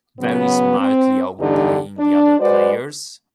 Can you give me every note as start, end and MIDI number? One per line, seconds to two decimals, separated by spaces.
0.20 0.75 49
0.20 0.75 54
0.20 0.75 59
0.79 1.21 60
1.40 1.78 40
1.40 1.78 43
1.40 1.78 50
1.40 1.78 63
1.40 1.78 67
1.98 2.39 62
2.40 2.73 56
2.40 2.73 66
2.40 2.73 71
2.40 2.73 72
2.40 2.73 74